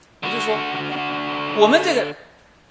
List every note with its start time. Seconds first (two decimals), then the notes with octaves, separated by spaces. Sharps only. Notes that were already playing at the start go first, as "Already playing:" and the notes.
0.23 D3 F#4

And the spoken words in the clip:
我就说，我们这个